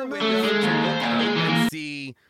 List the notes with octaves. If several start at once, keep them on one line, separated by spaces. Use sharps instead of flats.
A3
G#3
D#2
C5
A#2
G#3
E3
A#3